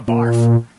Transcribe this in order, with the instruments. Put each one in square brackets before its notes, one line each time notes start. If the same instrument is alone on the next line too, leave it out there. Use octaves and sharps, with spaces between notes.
[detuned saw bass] A#2